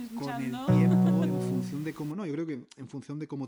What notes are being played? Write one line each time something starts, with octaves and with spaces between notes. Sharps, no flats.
B2 F#3